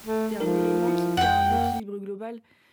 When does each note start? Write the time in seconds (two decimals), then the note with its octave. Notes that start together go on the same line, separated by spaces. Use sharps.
0.03 A3
0.40 F3 D#4 A#4
0.88 E4
1.17 F2 F#5 G5
1.47 A#3